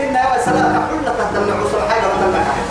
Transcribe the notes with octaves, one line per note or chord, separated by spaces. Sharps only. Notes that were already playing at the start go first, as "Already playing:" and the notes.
Already playing: A5
G#2 D#3 F#3
G#2 F#3
C#5
D#5
E5
F#5
G#2 F#3 G#5
G#5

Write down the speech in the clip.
إنا وسلا تحل تحت النعوس حاجة وتلك